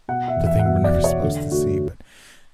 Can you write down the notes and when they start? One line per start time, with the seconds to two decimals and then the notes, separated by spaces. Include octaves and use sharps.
0.08 B2 F#5
0.28 E5
0.36 E2
0.46 E5
0.59 F#5
0.66 B2 E5
0.84 D5
0.94 B2
1.04 C#5
1.23 D3
1.51 A3 F#4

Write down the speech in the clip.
the thing we're never supposed to see, but